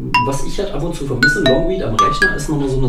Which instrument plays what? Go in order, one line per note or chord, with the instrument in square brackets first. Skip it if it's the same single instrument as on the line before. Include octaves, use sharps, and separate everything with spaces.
[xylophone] B5
F#6
E5
D6
G#6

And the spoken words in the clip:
was ich halt ab und zu vermisse, Long Read am Rechner ist nochmal so eine